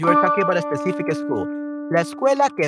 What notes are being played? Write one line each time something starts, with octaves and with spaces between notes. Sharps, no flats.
D4 D6